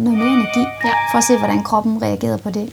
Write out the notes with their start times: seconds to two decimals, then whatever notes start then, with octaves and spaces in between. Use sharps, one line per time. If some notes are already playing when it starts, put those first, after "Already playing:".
0.15 D#5 F#5 D6
0.81 G#5 A#5 D6 A#6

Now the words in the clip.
noget mere energi, ja. for at se, hvordan kroppen reagerede på det.